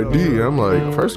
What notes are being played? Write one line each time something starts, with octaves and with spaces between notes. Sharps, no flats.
D3
C#3
D3